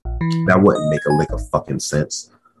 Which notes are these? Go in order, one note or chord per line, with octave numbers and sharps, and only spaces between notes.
A#1
E3
A2
D#5
G#6
G#5
G#1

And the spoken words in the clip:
that wouldn't make a lick of fucking sense.